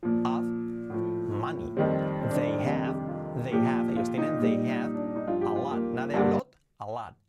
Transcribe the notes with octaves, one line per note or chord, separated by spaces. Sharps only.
A#2 F3
A2 F3
F2 D#3 G3 C4
C4
D4
C4
F2 C3 D#3 G3
G4
F4
A#2 F3 G4
F4
D#4
A#2 G3
D4
D4
D#4
G2 F3 F4
G4
F4
A#3
G2 D3 G3 A#3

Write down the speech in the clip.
of money. They have, they have, ellos tienen, they have a lot. Nada de a lot, a lot.